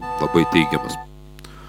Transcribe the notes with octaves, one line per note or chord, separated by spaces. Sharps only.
B3 A5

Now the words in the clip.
labai teigiamas.